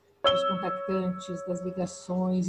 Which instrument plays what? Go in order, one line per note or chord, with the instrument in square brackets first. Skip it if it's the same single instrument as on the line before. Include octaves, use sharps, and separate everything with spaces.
[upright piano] C#5 E6 G7